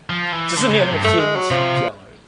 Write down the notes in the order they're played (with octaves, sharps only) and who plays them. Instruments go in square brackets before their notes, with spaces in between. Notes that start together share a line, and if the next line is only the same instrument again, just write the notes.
[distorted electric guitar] F3
E3
D3
C#3
C3
G2
[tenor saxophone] A3
G#3
F#3
[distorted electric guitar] C3 [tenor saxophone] F3